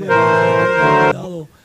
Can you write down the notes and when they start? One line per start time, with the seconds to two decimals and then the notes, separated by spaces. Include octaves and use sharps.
0.09 A2 E3 A3 A#4 C5
0.78 D3 F#3 A3